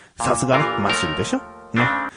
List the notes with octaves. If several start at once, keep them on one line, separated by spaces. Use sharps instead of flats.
A#2
G1 A#2 E3 F4 A#4 F5
D#2 F3 A3 A#4 A#5
C#3 A3 C4 D4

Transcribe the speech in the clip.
さすがね、マシルでしょね。